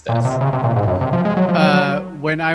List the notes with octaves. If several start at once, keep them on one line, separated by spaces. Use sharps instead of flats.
A#2
C3
C#3
C3
A#2
G#2
F#2
C3
F3
G#3
F#3
F3
F#3
F#3